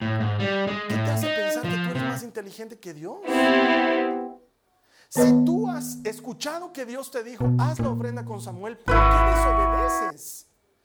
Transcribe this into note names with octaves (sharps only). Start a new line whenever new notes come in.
A2
G#2
G3
G#3
A2
D#4
F3
C3
B3 C4 E4 G4
D#3 B3 B4 D#5
B2
A#2
G#1 E4 F#4 B4
F#4